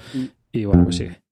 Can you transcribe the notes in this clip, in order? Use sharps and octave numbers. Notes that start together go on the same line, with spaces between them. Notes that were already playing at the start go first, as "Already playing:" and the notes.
F2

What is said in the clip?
Mm. Y bueno, pues sigue.